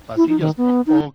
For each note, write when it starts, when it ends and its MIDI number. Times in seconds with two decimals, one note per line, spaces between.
0.17 0.26 64
0.28 0.39 63
0.40 0.51 51
0.57 0.81 59
0.86 0.98 63